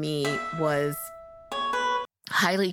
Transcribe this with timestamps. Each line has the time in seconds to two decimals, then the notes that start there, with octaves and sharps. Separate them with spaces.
0.25 E5
1.52 C#5
1.73 B4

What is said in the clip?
me was highly